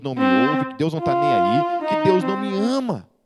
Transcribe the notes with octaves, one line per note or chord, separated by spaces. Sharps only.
C4
F4
D#4
C4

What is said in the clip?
não me ouve, que Deus não está nem aí, que Deus não me ama.